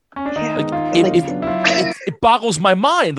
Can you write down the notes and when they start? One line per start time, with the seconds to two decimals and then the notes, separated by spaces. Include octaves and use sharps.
0.16 C#4
0.26 D4
0.36 D#3 D#4
0.55 G#3 B3
0.72 D#3 F4
0.92 F#3 A#3 D#4 G4
1.10 C#3
1.28 F#3 B3 D4
1.42 E4
1.47 F#3 F4
1.65 A#3 C#4 E4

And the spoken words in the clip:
Yeah like, it, like it, it, it boggles my mind.